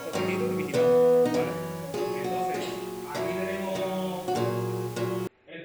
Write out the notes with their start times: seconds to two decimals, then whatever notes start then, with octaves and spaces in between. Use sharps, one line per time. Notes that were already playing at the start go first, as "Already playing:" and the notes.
Already playing: C#4
0.13 G#2 D#3 F#3
0.74 F#2 E3 B3
1.25 D#4
1.34 F#2 E3 C#4
1.94 A#2 F#3 G#4
2.24 F#4
2.54 A#2 F#3 G#4
3.15 F#2 D#3 F#3 E4
3.75 F#2 D#3 F#3
4.28 F#4
4.35 A#2 F#3 G#4
4.96 A#2 F#3